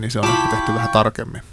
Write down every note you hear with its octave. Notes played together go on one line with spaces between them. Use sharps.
E4 F4 G4 G5 A5 B5 C#6 D6